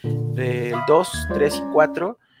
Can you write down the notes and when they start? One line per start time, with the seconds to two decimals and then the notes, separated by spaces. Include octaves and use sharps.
0.04 A#2 D3
0.72 E5 F5 B5 D6 D#6
1.14 D#2 G#6
1.29 G3 G#3 F4 C5 D5
1.51 C#4 D5 A#5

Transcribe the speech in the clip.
del 2, 3 y 4